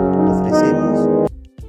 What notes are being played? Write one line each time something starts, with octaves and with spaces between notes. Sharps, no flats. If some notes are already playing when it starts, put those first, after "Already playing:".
Already playing: F#2 C#3 F#3
D#4
E2 D#3 G#3 B3 D#4